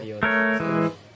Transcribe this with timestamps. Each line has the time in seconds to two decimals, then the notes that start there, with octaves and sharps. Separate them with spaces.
0.23 A3 A#4 C#5
0.60 E3 G#3